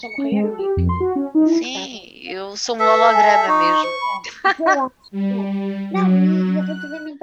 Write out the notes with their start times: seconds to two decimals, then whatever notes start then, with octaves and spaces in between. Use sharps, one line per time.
0.03 C#7
0.18 C#4
0.32 G#3
0.44 A4
0.59 G4
0.77 F2
0.89 C6
1.00 F#4
1.16 C#4
1.35 D#4
1.46 E4
2.80 A4 B4 E5
3.14 G#5
3.48 D#4 C#6
3.83 C5 C#6
4.01 B5
5.11 G3
5.91 F#3
6.58 F#6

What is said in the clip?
já morreram e que. E que sim, eu sou um holograma mesmo. gostavam. Não, e, e relativamente